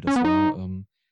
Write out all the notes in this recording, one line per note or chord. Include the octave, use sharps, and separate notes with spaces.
C#4
B3
D#4